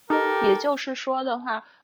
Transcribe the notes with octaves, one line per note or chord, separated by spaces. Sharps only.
D#4 G4 A4 A#4